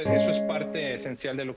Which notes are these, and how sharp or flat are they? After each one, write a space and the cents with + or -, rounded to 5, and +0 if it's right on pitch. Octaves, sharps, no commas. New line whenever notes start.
G#3 +0 C#4 +0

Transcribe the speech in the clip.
eso es parte esencial de lo